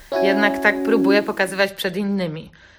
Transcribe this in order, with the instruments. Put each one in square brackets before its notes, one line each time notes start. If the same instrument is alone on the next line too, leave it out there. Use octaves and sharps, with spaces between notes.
[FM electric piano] C#4 E4 F#4 G#5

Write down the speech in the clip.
jednak tak próbuje pokazywać przed innymi.